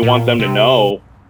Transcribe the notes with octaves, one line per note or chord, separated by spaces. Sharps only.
A#2
C3